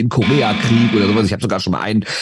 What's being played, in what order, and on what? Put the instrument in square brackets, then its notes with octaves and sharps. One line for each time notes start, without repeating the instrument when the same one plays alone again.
[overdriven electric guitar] G#3 A#3